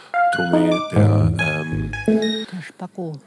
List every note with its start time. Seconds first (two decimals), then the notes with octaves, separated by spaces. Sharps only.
0.14 F5
0.33 F#6
0.53 D#4
0.72 D6
0.96 G#2
1.21 E2
1.39 G#5
1.72 G#1
1.93 G#5
2.08 A3
2.22 A#6